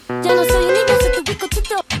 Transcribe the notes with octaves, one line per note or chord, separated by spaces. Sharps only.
B2
B4
B4
C5
B4